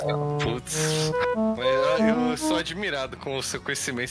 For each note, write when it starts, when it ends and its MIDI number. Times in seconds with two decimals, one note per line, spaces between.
0.01 0.54 50
0.67 1.08 51
1.12 1.32 71
1.35 1.51 57
1.61 1.95 72
1.98 2.14 57
2.15 2.31 59
2.40 2.56 63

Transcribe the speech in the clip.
É, putz. Mas eu sou admirado com o seu conhecimento.